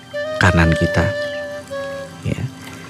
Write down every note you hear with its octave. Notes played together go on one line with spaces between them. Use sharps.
D5
D#5
D#5
D5
C#5